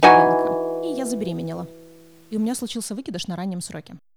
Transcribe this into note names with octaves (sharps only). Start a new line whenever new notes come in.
E3 D#4 F#4 G#5